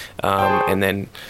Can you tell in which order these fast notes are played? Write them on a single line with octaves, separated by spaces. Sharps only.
G5 C5 A5 G#4 C#6